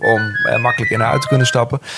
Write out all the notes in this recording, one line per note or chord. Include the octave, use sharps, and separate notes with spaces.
A6
F#6
G#6
D#7
A#6
B6
E6
C6
D#5
G6